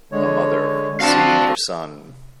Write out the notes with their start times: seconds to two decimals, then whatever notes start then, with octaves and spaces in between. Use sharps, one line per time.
0.12 D3 G#3 C#5
1.00 C4 D4 F#4 F5 A5